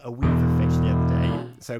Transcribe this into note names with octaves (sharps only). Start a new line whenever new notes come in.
E2 B2